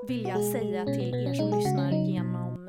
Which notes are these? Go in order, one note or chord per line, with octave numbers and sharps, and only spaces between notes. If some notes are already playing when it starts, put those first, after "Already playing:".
Already playing: B4
B2
F#4
G#3 G#4
G#3
B2 C#4
B3
B2 B3
C#4
G#3 D#4
G#4
C#3 F#4
C#4
F#3 D#4
B2